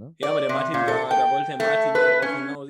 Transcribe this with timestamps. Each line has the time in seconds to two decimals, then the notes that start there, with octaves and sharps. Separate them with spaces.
0.23 D5
0.49 C3
0.74 A#2
0.88 A4
1.11 G5
1.60 A3
1.95 B4
2.22 C#4